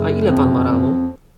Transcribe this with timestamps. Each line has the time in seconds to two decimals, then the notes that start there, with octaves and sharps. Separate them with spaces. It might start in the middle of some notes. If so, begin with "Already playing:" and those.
Already playing: F#1
0.29 F2
0.68 F2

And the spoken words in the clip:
A ile pan ma RAMu?